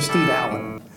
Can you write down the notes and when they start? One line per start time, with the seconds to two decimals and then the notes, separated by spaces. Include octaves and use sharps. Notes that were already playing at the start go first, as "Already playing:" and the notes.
Already playing: E4
0.09 G3 A4
0.30 C#4
0.51 A2